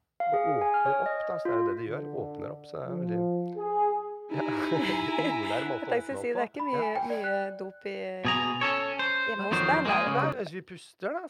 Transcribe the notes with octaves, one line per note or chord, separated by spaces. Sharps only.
F5
G#4
G#5
F6
C#5
D#5
F4
D3
F3
G#4
D#4 E4 G4 G#5 A#5
F#6
B5
G#5
G5
D5
F#6
B2 G#4 A#5
C#4 A4 C#5
C5
F2 D#3 F#3 C5
G#3 A#3 G#4
C#3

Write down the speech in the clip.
Så man åpner opp, da. Så det er jo det det gjør. Åpner opp. Så det er jo veldig ja, jordnær måte Jeg tenkte å si, Det er ikke Ja. mye, mye dop i, hjemme hos deg? Nei, Nei, hvis vi puster, da.